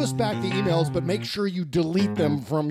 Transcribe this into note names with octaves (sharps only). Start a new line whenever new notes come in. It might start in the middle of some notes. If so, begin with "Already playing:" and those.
Already playing: C3
A#2
C3
D3
C3
A#2
G#2
G#2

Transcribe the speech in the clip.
us back the emails, but make sure you delete them from